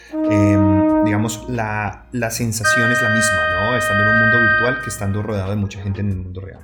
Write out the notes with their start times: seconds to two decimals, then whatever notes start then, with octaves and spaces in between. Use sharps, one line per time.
0.13 D#4
2.64 D#5 G6